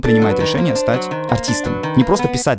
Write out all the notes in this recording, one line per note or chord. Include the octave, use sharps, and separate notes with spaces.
D4 A4
F#3
B4
D#3
A#3 C5
D4
F#3
D#3
A#3
D4
F#3 B4
D#3
A#3
B3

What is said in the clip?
принимает решение стать артистом. Не просто писать